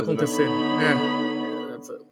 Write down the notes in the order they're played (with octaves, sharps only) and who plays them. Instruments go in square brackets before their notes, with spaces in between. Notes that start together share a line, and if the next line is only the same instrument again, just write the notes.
[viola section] D3 B3 D#4 C#5 B5